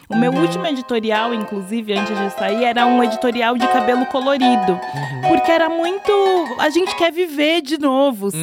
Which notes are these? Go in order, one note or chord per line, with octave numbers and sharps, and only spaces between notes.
G5
G#4 C5 D#5
F4 A4 C5 D#5
F4 A4 C5 D#5 G#5
G5
E5
E5
F5
F#4 A4 C5 D#5
E5
F5
F#4 A4 C5 D#5 F#5
F#5
F#5
G5
G#5
F#4 B4 D#5 A5
G#5
A5
A5
A#5
F#4 B4 D#5 B5
A#5
G#5
G#4 C#5 G5
A5
B5
A#5
A#5
G#4 C#5 B5